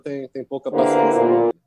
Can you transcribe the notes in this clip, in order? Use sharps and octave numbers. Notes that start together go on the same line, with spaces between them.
D3 A#3 B3 E4 G4 C5
A#2